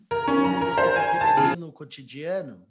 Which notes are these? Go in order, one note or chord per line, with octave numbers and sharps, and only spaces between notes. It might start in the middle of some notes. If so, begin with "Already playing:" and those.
A#4
C#4
A#5
A#4
C5
G#5
A5
C#3